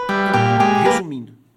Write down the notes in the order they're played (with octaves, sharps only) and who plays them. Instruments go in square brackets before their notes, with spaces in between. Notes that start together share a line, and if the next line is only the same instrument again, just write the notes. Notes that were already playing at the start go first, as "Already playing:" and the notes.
Already playing: [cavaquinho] B4
[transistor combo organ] G3 [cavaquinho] E5
[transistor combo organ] A#2 [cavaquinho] G4
[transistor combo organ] G#3 [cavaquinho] G4
[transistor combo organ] A#3 [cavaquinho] B4